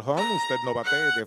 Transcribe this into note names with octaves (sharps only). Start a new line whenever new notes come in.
A#5
F#5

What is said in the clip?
home. Usted no bate de